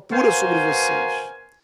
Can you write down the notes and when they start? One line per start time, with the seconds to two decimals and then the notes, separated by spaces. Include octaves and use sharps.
0.12 B2 A#4 C5 F5 G#5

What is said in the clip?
pura sobre vocês,